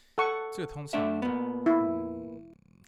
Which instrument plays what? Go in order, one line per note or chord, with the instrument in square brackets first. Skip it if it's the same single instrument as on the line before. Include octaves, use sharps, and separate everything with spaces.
[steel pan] A4 F#5 C#6
[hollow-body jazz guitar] A3 D4 E5
A#2 B3
[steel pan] E4